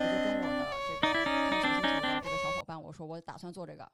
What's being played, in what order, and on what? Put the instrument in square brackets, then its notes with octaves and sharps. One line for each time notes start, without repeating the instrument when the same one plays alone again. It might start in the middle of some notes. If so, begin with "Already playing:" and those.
Already playing: [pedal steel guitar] C4 D4 [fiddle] D#5
[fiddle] D5
C#5
[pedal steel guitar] D#4 [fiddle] D5
[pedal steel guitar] E4
C#4 D#4
D#4
C4 D4
C#4 D#4
C4 D4
[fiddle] C#5